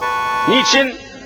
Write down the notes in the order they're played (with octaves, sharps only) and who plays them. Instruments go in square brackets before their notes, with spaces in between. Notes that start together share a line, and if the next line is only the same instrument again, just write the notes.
[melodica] B4 A5 C#6